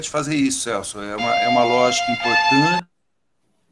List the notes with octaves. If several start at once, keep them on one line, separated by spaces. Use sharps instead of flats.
F5
A5